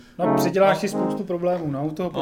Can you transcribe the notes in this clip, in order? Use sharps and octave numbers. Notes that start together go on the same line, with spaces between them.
C#3 F#3 A3 D#4
D#3 G#3 C4 D#4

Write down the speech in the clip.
No, předěláš No. si spoustu problémů, no, u toho No.